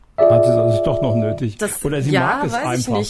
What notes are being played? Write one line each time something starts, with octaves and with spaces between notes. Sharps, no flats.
F4 G#4 D5 E5